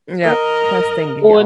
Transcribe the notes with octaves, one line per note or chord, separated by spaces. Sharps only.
A#4 D#5